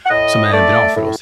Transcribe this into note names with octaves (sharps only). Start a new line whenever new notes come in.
F#5
A2 D#5
A3 D5
A2